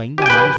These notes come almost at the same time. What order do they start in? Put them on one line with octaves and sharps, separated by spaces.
G4 G#5 G5 B4